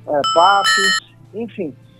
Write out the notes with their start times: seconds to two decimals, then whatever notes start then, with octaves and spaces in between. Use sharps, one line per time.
0.24 E6
0.65 E6 A6 A#6
0.84 A#6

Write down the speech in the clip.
Patos, enfim.